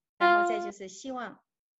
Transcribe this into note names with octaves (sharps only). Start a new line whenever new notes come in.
F4